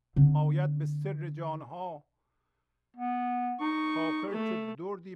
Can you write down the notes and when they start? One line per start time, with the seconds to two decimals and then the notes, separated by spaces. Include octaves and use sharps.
0.16 D3 C4
2.97 B3
3.60 D#4 C#6
4.30 A3